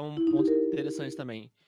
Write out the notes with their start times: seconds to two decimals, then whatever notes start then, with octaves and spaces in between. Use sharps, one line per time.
0.17 E4
0.27 D#4
0.37 G4
0.48 A#4